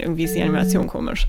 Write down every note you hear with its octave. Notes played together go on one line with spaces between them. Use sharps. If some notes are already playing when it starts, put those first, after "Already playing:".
F#3 A4
F#3
F#3